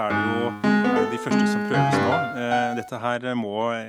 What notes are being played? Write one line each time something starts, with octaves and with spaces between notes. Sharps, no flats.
G#2
G#3
B3
A4
G#3
C#3
G2
F5
F#5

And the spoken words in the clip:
er det jo er det de første som prøves nå. Dette her må